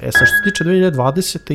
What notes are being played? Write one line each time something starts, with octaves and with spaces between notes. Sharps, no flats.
G#6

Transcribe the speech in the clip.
E sad što se tiče 2020.